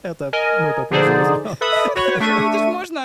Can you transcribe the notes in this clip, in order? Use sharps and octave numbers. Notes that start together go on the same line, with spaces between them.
A#4 D#5 G#5
D3 F3 D#4 G#4 C5 D5
A4 B4 E5 B5 D#6
F#4 C#5 B5 C#6
A3 D4 E5 C#6 D#7